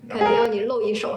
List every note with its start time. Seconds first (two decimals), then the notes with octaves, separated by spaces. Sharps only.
0.21 G#4
0.26 A#4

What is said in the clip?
肯定要你露一手。